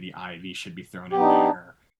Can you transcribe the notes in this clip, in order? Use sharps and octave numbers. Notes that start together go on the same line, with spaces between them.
B3 D4 D#4 G4